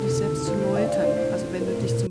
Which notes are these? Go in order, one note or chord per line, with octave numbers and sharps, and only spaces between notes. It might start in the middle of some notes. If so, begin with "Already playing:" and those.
Already playing: C3 D4 A4
D2
D#3
A3 C5
A2
D5
D4
A3 C5
A2
C4
A3 A#4
A#2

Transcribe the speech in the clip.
dich selbst zu läutern. Also wenn du dich zum